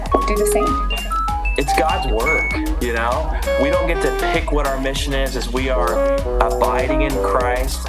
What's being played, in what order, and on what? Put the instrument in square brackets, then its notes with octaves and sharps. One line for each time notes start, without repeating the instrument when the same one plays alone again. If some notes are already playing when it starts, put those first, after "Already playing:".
[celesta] C#6
G#4
D#6
F7
E6
G#5
E7
G5
F7
C#7
D#4
[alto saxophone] C#5
G4
F4
[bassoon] F2
C#4
B2
B2
D#4
G2
G2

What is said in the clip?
do the same. it's God's work, you know? We don't get to pick what our mission is as we are abiding in Christ.